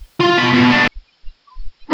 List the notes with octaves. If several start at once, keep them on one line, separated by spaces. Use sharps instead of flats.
F4
B2 B5
B2
B3 D4